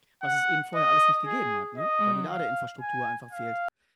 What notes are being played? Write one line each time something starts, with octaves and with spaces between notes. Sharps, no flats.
F#5
D#5
G#4
D#5
F5
G#5
F5